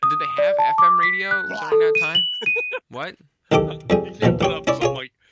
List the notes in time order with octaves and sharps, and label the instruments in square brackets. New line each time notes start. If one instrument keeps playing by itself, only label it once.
[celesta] D#6
D5
A5
D6
B6
F#6
A4
D#7
F#7
D#7
[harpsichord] B1 E2 D#3 G4 A4 D6
F2 G3 G#4
A#1 D#2 B2 F3
A1 G4 C#5
C#4 E4 C#5 D5
F4 G#4 C#5